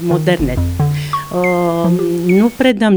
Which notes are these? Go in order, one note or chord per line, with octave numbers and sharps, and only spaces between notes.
D#3
G1
F2
D3
C#6
C7
F3
G4
C#7